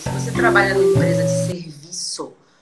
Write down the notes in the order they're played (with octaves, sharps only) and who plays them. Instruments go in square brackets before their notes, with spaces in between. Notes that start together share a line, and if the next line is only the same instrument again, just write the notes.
[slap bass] F1
[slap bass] C2 C3 [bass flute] F4
[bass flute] G4
[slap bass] A#2 E3 D4 [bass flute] C#5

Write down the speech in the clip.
se você trabalha numa empresa de serviço,